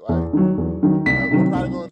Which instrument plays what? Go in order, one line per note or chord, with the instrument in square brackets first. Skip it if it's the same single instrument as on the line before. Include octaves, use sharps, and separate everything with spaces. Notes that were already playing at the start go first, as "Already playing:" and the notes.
[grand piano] E2
D#3 F#3
E2
D#3 F#3
C2 B6
C3 D#3 F#3
C2